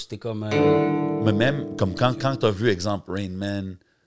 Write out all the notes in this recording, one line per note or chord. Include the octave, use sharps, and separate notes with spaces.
A2 D3 D#3 G3